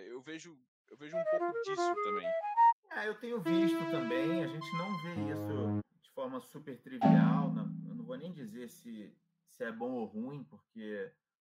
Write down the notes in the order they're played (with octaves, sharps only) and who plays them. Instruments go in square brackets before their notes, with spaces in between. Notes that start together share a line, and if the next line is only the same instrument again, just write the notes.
[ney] E5
D#5
F4
A#4
G4
F4
G#4
E5
G#5
A#5
[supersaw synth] E4
C6
G#2
[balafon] E3 G3 A3 C4 F5 G5